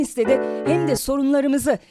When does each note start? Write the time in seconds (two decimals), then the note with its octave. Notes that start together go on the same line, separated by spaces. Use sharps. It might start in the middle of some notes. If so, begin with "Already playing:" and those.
0.25 A3 D4 F#4 B4
0.66 C#3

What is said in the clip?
istedi hem de sorunlarımızı